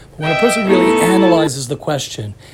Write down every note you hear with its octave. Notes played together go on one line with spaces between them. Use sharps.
D#5 E5 G5
A3 B3 D#4 E4
E4 A5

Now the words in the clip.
But when a person really analyzes the question